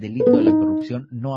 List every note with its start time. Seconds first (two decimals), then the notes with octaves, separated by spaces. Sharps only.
0.20 B4
0.27 B3
0.33 D4
0.40 E4
0.46 D#4